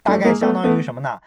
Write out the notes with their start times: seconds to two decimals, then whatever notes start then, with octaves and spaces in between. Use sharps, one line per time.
0.08 G3 A3
0.24 G#3 A#3
0.41 A3 B3
0.63 A3 B3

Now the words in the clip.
大概相当于什么呢？